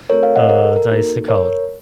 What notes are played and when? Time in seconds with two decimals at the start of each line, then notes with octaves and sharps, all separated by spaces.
0.10 A3 C4 F#4 A4 A#4 C#5
0.23 C#5 F5
0.36 D#5 F#5
0.49 A#4
0.63 A4
0.76 A#4
0.89 A#3 D#4 F#4 A4
1.28 A#4 C#5